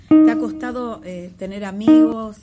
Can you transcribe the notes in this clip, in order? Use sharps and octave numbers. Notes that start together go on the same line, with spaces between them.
D#4
D#4